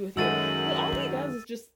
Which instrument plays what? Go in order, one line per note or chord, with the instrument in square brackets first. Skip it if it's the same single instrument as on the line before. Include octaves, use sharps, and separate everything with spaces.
[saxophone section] F#2 [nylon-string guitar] D#3 G#3 A3 [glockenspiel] E6 A6 D#7 [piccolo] F#7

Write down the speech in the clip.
with you. But all he does is just